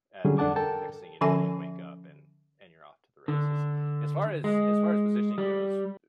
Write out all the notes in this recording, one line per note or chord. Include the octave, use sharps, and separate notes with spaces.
D3 F#3 G3 C#4 G#4
F2 D4 A4 F#5 A5 D6
A4 A#4 G5 A5
D3 F3 C#4 A4 E5 G#5
D3
G#3
G3